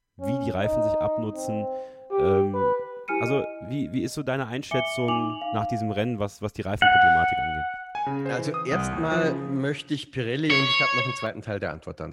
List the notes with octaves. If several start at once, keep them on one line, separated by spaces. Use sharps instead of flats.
C#4
D#4
C4
G4
B4
E4 G4 G#5 F6 C#7 D#7
D#5
E5 G#5 D6 C#7 G7
D#4 G#5 D6 F7 F#7
F5
F#5
G#5
C#3
C5
E3
D#6
C2
D#2
F3
C#3
C#5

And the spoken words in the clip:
wie die Reifen sich abnutzen. Ähm, also, wie, wie ist so deine Einschätzung nach diesem Rennen, was, was die Reifenproblematik angeht? Also erstmal möchte ich Pirelli, und ich habe noch einen zweiten Teil der Antwort dann